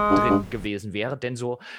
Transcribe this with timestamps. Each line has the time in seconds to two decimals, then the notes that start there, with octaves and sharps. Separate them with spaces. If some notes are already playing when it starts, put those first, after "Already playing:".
Already playing: G#3
0.10 G2
0.30 G2